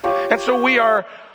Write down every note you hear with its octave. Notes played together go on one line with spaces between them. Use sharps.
F4 G4 C#5 D6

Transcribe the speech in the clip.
And so we are